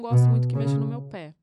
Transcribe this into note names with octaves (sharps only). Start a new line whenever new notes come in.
B2
C#3